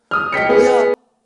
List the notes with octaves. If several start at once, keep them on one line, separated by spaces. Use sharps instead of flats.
D#6 F6
D#5 G5 B6 C#7
B3 G#4